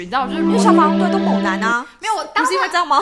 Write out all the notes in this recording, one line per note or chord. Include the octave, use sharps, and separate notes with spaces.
G3 E4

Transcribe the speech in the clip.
你知道，就是因为消防队都猛男啊，没有，不是因为这样吗？